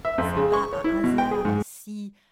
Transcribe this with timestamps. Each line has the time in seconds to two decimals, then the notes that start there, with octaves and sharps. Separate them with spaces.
0.05 E5
0.18 F2
0.37 C#3
0.53 C#6
0.73 C#5
0.84 E4
1.04 B2
1.18 G5
1.31 G#4
1.45 G#2